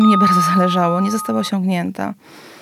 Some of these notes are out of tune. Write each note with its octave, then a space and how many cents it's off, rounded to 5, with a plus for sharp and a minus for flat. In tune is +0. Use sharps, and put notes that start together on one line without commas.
A5 +0 D#6 +0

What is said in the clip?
mnie bardzo zależało, nie została osiągnięta.